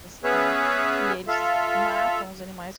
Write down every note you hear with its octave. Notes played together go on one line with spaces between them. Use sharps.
B3 C#4 G#4 B4 C#5 E5
F4 A4 E5 F5